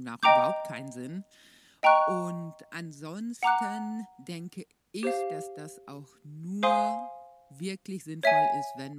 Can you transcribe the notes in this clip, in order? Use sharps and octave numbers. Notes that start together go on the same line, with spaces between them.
D#5 G5 A#5 D6 G6
D#5 G5 A#5 C#6 F#6
F#5 A#5 D6 F#6
G4 C5 F5
C5 F5 G#5 C6 D#6
C#5 E5 G#5